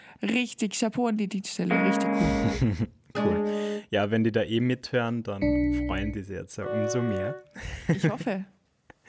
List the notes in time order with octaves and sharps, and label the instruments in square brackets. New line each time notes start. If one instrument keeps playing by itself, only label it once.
[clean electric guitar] C#3 G#3 A#3
[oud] G#3 D4 G#4
[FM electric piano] B1 D4 B6 C#7
[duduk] F#4 [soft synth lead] D5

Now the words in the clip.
richtig Chapeau an die Dienststelle, richtig cool. cool. Ja, wenn die da eh mithören, dann freuen die sich jetzt ja umso mehr. Ich hoffe.